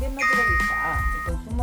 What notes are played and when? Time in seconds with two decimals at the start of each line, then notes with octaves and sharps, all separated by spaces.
0.19 D#6 A#6 C7 D7 D#7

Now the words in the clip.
bien naturalizadas. El consumo